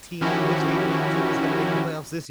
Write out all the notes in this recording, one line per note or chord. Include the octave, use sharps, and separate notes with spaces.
D#3 F3 C#4 E4 F#4 G4